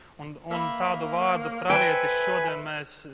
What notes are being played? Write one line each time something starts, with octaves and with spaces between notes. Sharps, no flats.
A#3 B4 E5
A4 B4 C5 E5 G5 G#5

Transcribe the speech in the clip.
Un, un tādu vārdu pravietis šodien mēs